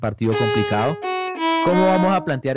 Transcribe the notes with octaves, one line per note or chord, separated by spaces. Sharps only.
G#4
F#4
E4
D#4